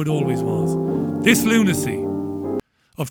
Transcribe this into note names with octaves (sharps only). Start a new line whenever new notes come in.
E3 G3 C4 F4 A4
E3 G3 C4 F4 A4
G2 D3 F#3 A#3 C#4
G2 D3 F#3 A#3 C#4
G2 D#3 G3
G2 D#3 G3
G3 C4 E4 G#4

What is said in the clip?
it always was. This lunacy of